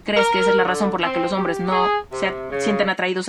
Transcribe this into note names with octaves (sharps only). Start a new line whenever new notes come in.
A#4
D3
C4
G4
G#4
C3
C#3